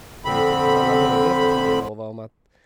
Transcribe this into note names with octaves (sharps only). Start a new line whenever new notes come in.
F2 D3 C4 B5